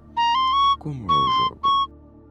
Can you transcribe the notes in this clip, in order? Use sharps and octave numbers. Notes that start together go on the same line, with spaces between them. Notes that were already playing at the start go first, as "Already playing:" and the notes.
A#5
C6
C#6
C#6
C6
C#6